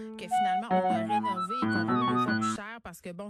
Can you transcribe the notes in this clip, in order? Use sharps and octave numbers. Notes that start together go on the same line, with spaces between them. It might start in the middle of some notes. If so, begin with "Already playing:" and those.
Already playing: A3
F#5
F#3 F#5
F#5
A2
E5
G#5
B5
E6
E6
A2
F#6
A2
B2 E6
D#6
C#6
B2
D#6
A2 F#6
E6